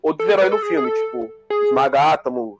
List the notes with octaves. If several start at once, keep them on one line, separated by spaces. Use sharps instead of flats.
A4
B4
A4
G#4
G#4
A4
G#4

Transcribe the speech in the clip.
outros heróis no filme, tipo, Esmagátomo,